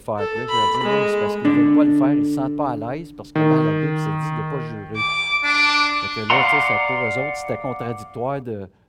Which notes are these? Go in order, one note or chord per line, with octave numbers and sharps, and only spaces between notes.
A4
B5
G#3
D3 D4
D#3
D6
D4 D6
D5 F5 F#5 A#5 C6